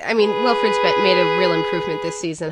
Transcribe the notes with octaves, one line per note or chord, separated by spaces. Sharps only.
G#4 B4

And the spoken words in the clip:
I mean, Wilfred's been- made a real improvement this season.